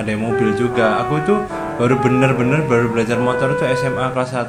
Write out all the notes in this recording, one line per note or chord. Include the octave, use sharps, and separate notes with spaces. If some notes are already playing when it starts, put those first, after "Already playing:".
G4
G#2 E3 G#3 F#4
D#2 D3 G3 E4
G#4
D#2 D#3 G3 A#4
G2 E3 G#3 B3 B4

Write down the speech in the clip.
ada yang mobil juga. Aku tuh baru bener-bener baru belajar motor itu SMA kelas